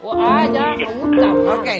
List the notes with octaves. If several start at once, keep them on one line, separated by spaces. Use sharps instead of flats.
F4
A3
A#3
D4
C5
A#4
C5